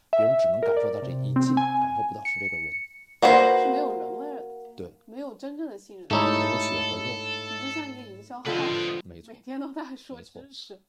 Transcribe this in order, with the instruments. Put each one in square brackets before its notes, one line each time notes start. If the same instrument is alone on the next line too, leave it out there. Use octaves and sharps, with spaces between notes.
[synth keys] E5
A#4
D5
C3
C4
G#5
C#7
[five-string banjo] A#3 F#4 B4 C5
[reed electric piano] G#2 C#5 [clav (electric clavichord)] A3 D#4 E4 [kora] G4 [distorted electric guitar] A4
[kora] D3 F3 C4 [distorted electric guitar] B4 D#5